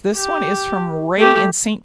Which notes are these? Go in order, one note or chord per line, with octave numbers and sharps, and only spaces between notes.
G4
A3 G4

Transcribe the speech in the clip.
This one is from Ray in St.